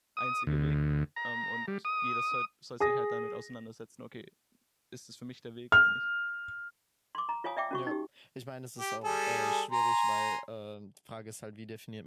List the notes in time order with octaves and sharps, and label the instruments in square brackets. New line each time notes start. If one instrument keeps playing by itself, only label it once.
[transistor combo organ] D#6
D2
A#5
G3
D#6
[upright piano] G#4 D#6 A#6
[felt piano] F6
[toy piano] C6 D6
A#5
F4 C#5 F5 G#5 D#6
D5 E5 G5 D6
C#4 F#4 C#6
D#4 G4
[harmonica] G4
G3 G#4 A4
G#5 A#5 C6